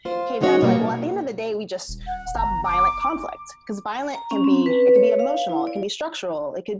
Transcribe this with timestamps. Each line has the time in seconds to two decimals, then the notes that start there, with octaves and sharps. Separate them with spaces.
0.05 F4 C5
0.41 F#3 C#4 D#4 F#4 C#5
0.62 B2 G3 A#3
1.88 D#1
2.07 F#5
2.35 G1 A#5
2.64 D6
4.15 A#5
4.31 C#4
4.44 C4
4.66 B4
4.96 C#5
5.19 F5
5.50 E4
5.67 D5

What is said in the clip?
Came down to like, well, at the end of the day, we just stop violent conflict because violent can be, it can be emotional, it can be structural, it could